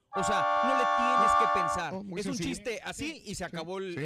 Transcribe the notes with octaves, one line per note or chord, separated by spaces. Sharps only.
D4 D5 F5 G5 C#6 D6